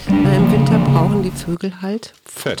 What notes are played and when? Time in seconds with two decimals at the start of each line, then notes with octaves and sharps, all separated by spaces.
0.09 G3 A#3 D4
0.24 C#3
0.39 F3 A#3
0.55 C#3
0.71 F3 A#3
0.87 C#3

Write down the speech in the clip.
Na, im Winter brauchen die Vögel halt Fett.